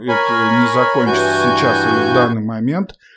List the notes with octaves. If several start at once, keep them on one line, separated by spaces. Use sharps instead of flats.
A#4 C#5 G#5 B5
G2 E3 F#4 G#5 G6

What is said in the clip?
это не закончится сейчас или в данный момент,